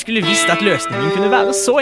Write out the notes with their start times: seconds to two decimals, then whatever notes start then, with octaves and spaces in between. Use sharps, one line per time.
0.22 A3 E4
0.92 G3